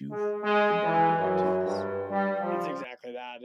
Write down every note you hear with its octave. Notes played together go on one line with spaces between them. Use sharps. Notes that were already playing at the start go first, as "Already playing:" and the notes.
G#3
G#3
E3
F#2
G2
G3
F3